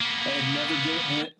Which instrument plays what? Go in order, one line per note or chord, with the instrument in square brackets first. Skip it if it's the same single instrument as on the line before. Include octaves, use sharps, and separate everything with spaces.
[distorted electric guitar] A#3 B3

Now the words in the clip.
I had never given it